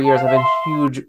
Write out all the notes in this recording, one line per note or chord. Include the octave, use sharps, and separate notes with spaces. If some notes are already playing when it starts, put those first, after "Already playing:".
A5
F5
E5
C6